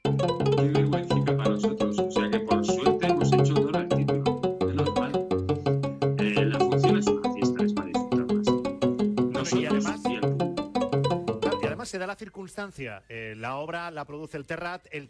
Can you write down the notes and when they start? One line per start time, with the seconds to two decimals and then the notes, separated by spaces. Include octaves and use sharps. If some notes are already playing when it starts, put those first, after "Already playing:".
0.05 C#2 A4
0.19 F3 C#5
0.29 B4
0.40 C#2
0.46 G#4
0.52 A4
0.58 C#3
0.75 C#2 G#4
0.93 F3
1.11 C#2 B4
1.28 C#3
1.45 G#2 C#5
1.64 A3
1.80 G#2 C#5
1.98 F#3
2.16 G#2 B4
2.33 A3
2.51 G#2 F4
2.69 F#3
2.86 A3 F#4
3.03 F3
3.09 F4
3.21 C#2
3.32 F#4
3.39 C#3
3.56 A3 G#4
3.74 F3
3.91 C#2 C#5
4.09 C#3
4.26 B3 A4
4.44 F#3
4.61 F#2
4.79 D3
4.86 B4
4.96 B3 C#5
5.14 F#3
5.31 F#2
5.49 D3
5.66 C#3
5.84 C#4
6.02 C#3
6.19 G#3
6.36 C#3 A4
6.54 C#4
6.60 F#4
6.72 C#3
6.84 F#4
6.89 G#3
7.07 D4 G#4
7.24 B3
7.42 B2
7.59 G#3
7.77 D4
7.95 B3
8.12 B2
8.29 G#3
8.47 B2 B4
8.65 C#4
8.82 B2 C#5
8.99 G#3
9.18 B2
9.35 C#4
9.52 B2
9.70 G#3
9.88 D4
10.05 B3
10.23 C#3
10.40 F3
10.58 D4 D5
10.75 B3
10.81 C#5
10.93 C#3
11.04 B4
11.11 F3
11.28 A2
11.43 D4 A4
11.52 B4
11.63 A2